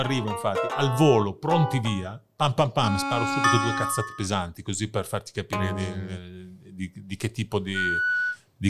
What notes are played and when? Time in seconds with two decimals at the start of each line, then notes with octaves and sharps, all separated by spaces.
0.04 G#3 A3
0.27 A#3 A#5
0.55 A#4 C5 D#5 E5
0.70 A3 B3 C4 G4
1.50 C#4 G4 B4
1.85 C#4 C#6
2.83 C#4
3.44 C#6 D#6 A6
5.53 G2 G#3
7.75 F#6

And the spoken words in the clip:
arrivo infatti al volo, pronti via, pam pam pam, sparo subito due cazzate pesanti, così per farti capire di, di- di che tipo di, di